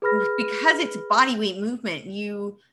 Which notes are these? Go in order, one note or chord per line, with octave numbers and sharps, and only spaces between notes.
G#4 B4 B5 F6 A#6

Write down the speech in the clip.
because it's body weight movement you